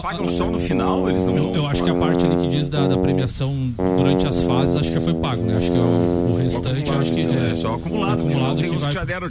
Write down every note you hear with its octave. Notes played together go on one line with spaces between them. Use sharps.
F2
F#2
F2
F#2
F#2
F2
E2
F2
E2
E2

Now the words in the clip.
pagam a, só no final? Eles não. Eu, não, eu acho que a parte ali que diz da, da, premiação durante as fases, acho que foi pago, né? Acho que o, o restante, o acho que. Então, é, é, só acumulado. Acumulado tem que uns vai... que já deram